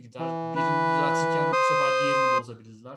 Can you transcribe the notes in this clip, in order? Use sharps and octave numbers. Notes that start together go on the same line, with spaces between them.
E3
E3 B4
C5 C6 D#6